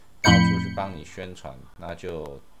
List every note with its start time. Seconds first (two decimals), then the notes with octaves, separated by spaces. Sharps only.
0.24 F2 A2 B5 G6 C#7